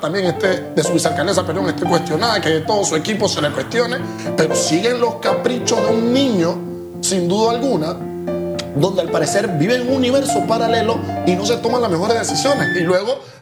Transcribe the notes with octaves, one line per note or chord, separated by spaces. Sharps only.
G2 G5
A4
C5
D3
D5
F3
C5
G2 F5
G2
D3
F3 G5
G2
G5
G2
D3 F5
F3
G2
A2
F3
A2
F3 D5
C5
A2
D5
F5
F3
A2 D5
C5
F3
G4
A2
A4
C5
F3 A4
A2
F3
F2
F3
F2
F3 F5
F2
F3
F2 D5
F3
F2
F3 A4
F5
F2
F5
F3
D5
G2 A4
D3
F5
F3
G2 F5
G2
F5
D5
D3 F5
F5
F3 D5
C5
G2
G2
F5
D3 G5
F3